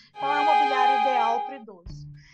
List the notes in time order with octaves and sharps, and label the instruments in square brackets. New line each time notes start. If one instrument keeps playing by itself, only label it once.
[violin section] G#4 G5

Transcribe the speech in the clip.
qual é o mobiliário ideal para idoso.